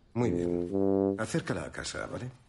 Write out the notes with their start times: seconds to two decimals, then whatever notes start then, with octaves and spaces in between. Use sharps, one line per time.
0.24 F2
0.70 G2